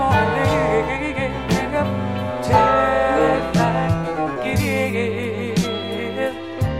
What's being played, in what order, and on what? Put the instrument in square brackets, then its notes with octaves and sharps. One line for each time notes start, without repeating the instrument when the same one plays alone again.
[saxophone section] D#3 [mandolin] G#4 B4 F#5 A5
[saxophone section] B2
A2
B2
B2
[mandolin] G#4 C#5 E5 A5
[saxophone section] C#3
D#3
E3
E3
E3
D#3
C#3
B2